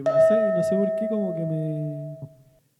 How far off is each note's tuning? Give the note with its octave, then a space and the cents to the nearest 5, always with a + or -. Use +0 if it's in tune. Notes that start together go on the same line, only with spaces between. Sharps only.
E5 -35